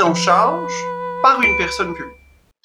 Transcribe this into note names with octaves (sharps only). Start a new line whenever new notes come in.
F3 B4
C#2 D7